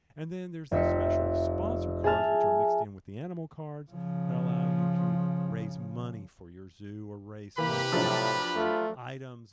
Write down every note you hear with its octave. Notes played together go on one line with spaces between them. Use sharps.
F1 F2 E5 B6 C#7
G#4 E5 G#5 A5 F6
C#3 F3
C3 E3 A#3 G4 B4 B5
A2 F3 F#3 D4
A3 F4